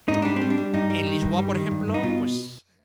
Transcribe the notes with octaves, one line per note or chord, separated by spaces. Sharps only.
G#2 D#4
G3 D4
C4
G3
D4
G3
G2 D#4
G3
D#3
G2
G3
D#3
G2
G2
D#4
B2 F4